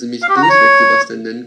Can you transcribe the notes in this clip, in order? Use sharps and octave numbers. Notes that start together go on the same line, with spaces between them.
F5
G4
F#4
A#5
C#5